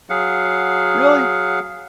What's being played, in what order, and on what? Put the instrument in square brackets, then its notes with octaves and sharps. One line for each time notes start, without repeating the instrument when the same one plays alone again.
[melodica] F#3 G#4 F5 F#5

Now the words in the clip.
Really?